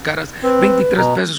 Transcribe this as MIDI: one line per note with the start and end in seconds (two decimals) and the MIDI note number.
0.43 0.79 60
0.43 0.96 71
0.97 1.14 47
0.97 1.14 82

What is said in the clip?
caras 23 pesos